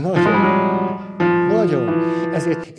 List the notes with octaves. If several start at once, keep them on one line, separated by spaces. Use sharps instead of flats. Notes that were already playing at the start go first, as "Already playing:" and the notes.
F3
G#3
G3
F#3
F3
E3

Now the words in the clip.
nagyon. Nagyon. Ezért